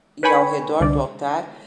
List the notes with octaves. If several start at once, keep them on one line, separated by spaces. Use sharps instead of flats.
B4 C#5 G5 G#5 B5 C#6
C2 D3 D5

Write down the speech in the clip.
e ao redor do altar,